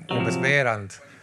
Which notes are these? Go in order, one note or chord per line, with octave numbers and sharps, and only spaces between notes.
C3 F3 F#3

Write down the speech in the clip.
umbes veerand